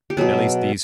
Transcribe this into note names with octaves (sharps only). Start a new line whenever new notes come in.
G4
B2 F#3 B3 G#4